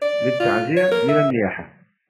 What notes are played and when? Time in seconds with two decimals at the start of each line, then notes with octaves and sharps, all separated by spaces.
0.02 D5
0.40 F4
0.76 C#5
0.91 A#4
1.08 E5